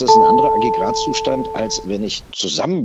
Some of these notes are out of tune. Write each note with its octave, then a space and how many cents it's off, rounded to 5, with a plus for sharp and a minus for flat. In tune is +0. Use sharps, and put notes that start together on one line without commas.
A4 +0 A5 +5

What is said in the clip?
das ein anderer Aggregatzustand, als wenn ich zusammen